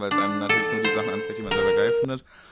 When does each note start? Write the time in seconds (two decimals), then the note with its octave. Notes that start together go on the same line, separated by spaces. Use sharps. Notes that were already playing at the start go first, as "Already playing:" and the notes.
0.11 D4
0.49 A4
0.84 C5
1.51 A#4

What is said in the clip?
weil es einem natürlich nur die Sachen anzeigt, die man selber geil findet.